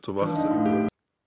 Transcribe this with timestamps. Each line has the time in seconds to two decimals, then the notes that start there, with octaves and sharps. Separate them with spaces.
0.21 F3 D4
0.36 D#4
0.51 A2 F4
0.66 G4